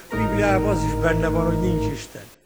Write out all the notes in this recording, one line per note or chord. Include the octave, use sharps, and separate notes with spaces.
G#1 A2 D#4 A#4 A#5